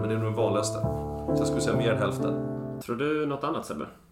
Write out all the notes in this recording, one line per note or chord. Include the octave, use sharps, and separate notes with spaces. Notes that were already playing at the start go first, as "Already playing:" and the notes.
Already playing: A2
A3 E4
D2
D3 C4 E4
C3
A3 D4